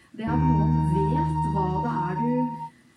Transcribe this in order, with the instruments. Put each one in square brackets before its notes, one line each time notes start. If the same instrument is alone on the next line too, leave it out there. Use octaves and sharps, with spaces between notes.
[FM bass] D#2 [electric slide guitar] D#3 [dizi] A#5